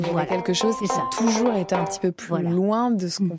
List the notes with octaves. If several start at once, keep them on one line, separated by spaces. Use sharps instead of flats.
G3
A#3
C4
C4
A3
A#3
A3
G3
G3